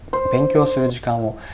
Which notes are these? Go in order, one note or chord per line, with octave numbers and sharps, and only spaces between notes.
C5